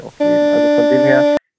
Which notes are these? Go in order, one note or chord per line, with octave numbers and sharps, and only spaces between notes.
D4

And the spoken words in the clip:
auch leben. Also von dem her